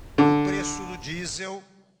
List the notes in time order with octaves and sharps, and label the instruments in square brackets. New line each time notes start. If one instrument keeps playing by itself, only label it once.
[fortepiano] D3